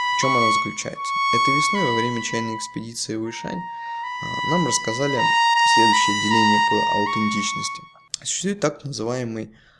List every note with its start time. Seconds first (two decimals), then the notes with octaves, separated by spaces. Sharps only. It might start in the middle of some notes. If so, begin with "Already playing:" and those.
Already playing: B5
0.23 C#6
0.98 C#6
1.75 B5
3.26 A#5
4.04 B5
5.17 A#5
5.55 A#5
5.93 B5
6.31 A#5
6.70 A#5
7.07 C#6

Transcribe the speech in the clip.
В чем она заключается? Этой весной во время чайной экспедиции в Ишань а, нам рассказали следующее деление по аутентичности. Существует так называемый